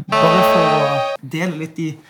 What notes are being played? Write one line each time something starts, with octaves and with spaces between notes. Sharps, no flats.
A3 C#5 D#5 G5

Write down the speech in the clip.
Bare for å dele litt de